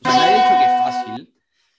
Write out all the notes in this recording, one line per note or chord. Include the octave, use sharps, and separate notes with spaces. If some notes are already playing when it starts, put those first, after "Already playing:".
B3 F#4